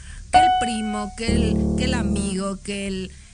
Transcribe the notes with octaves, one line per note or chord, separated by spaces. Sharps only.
F#5
D1